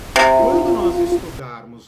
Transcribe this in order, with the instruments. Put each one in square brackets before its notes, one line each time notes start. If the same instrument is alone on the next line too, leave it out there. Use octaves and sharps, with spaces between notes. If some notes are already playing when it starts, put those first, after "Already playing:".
[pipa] C3
[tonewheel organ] F4